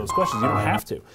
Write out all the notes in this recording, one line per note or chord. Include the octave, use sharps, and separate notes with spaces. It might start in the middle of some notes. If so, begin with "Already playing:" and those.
C6
C#6
D#6
G#2 E5 E6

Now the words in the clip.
those questions. You don't Right. have to.